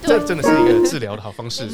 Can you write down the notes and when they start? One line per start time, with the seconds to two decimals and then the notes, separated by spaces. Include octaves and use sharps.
0.07 D4
0.44 D#4 A#4 C#5
0.58 F4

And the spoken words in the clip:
这真的是一个治疗的好方式 没。